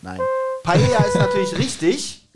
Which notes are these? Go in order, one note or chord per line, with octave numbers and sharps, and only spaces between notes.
C5
B4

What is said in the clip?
Nein. Paella ist natürlich richtig.